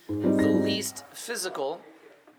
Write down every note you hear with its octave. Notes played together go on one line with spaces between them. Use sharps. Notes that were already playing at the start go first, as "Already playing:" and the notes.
G#2
G3 C4 D#4
G#2 A#6
G3 C4 D#4